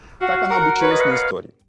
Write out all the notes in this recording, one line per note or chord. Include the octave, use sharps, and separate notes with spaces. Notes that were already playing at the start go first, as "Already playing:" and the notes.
F#4 F5
A#4 F#5
F#5
B4 C#5
D#5
F#5
F5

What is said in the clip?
Так она обучилась на истории.